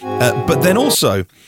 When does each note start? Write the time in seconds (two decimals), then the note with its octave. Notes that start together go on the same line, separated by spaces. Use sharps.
0.02 G#2 C4 F#4 G#5
0.44 G#2 C3 E3 F#3
0.80 D3 D#3 G4 G#4 A#4 G5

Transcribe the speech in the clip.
Uh, but then also,